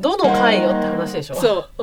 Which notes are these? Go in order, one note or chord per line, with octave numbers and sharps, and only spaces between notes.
D#3 G3 A#3 C5 F#5